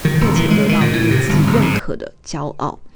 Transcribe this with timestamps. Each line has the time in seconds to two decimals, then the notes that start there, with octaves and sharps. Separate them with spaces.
0.05 D#3
0.21 D#1
0.36 E3
0.50 G#3
0.69 D#3
0.81 A#2
0.93 A2
1.11 C3
1.29 G1
1.47 F1
1.62 G#2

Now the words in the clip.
并且得到你自己认可的骄傲，